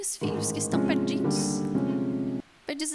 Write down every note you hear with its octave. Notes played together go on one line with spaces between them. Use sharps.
A1 G#2 D#3
C3 F3 G#3 C#4
D#2 D3 G3
C3 F3 G#3 C#4